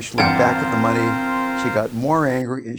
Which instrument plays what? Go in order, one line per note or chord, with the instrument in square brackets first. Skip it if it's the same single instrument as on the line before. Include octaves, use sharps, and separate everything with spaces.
[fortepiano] E2 G2 [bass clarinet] C4 [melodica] F4 A#4 C5 [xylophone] F#5 G5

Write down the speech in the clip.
She looked back at the money. She got more angry.